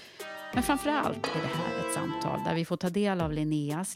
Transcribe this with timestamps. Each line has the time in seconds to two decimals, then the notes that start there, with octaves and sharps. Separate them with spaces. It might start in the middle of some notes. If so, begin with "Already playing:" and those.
0.19 G3 D#4
0.53 C#2 G4
0.85 A3
1.24 E3 C#4 E4 B4
1.58 A#3 C5
2.09 C#2 A5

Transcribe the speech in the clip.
Men framför allt är det här ett samtal där vi får ta del av Linneas